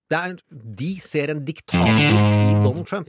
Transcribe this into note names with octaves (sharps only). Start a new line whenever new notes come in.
F2
A2
D3
G#2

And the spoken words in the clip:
Det er, de ser en diktator i Donald Trump.